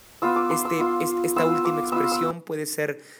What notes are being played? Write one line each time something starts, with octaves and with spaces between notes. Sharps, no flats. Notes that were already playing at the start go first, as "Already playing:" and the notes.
B3 F4 E6
D6
C6
E6
B3 F4
B3 F4 E6
D6
B3 F4 E6
E6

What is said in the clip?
Este, esta última expresión puede ser